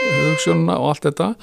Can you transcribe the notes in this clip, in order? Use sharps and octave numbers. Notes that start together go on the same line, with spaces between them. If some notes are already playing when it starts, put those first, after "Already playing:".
Already playing: C5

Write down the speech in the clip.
hugssjónuna og allt þetta.